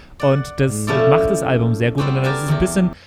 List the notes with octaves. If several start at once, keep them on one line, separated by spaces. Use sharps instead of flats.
D5 F#5
F3 A3 C#4 E4 D5
G3 B3 C4 F#4 G4
G4 A#4 G#5 A5
E2 G4